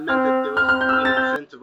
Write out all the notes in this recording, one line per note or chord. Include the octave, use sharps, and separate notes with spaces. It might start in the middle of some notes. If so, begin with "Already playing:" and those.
C4 F6
C4 F6
F6
G6
E6
F6
A6
G6